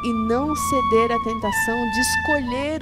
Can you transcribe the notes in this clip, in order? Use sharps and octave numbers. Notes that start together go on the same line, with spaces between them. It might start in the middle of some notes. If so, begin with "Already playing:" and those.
Already playing: D6
D6
C#6
B5
A5
B5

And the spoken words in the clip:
e não ceder à tentação de escolher